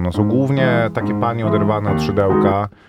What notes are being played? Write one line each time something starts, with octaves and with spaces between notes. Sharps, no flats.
G#2
E3 G#3
G#2
E3 G#3
D#2
D#3 G#3 D#4 F#4